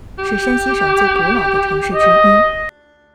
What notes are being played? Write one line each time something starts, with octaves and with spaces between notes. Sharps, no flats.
G4
D#5